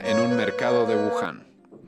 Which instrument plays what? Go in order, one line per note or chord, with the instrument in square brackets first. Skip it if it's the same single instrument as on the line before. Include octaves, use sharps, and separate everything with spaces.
[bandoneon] A#3 [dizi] C#5
[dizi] B4
[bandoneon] A#3 [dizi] C#5
[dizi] B4